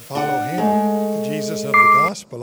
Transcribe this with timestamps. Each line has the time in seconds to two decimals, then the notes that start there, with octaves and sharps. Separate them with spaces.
0.15 D4 F#5
0.58 G#3 A3
1.74 D6 C7